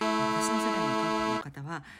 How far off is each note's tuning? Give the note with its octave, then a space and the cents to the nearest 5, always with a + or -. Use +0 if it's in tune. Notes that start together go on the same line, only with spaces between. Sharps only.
A3 -20 E4 +0